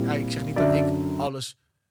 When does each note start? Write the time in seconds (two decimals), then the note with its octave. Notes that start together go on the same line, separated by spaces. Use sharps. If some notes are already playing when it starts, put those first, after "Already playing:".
Already playing: A#2 G3 C4 E4
0.56 F#2 D3 F#3 D5 E5